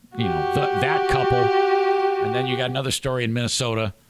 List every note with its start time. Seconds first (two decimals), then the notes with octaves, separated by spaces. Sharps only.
0.17 F#4 G4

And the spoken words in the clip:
you know, that couple. And then you got another story in Minnesota